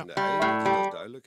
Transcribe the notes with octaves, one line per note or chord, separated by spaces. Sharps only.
G3
A2
G3